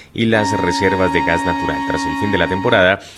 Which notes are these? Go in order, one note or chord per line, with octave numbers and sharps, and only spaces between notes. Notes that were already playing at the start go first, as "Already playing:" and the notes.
C#4 A#5